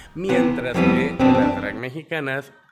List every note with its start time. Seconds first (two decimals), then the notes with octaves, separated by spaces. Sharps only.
0.29 C3 E3 B3
0.74 F2 E3 G3 B3 C4
1.20 E2 B2 B3 C4 D4
1.35 C4
1.42 D4